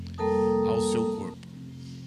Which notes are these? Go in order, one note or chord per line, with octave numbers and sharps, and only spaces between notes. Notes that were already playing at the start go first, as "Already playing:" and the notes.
G3 A#3 A4 A#4 A5 D#6